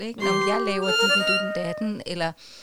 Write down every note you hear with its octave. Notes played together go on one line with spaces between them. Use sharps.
G4 C6
A4 F6
A#4
D5
D#5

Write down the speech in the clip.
ikke? Mm. Når jeg laver dit, du, den, datten, eller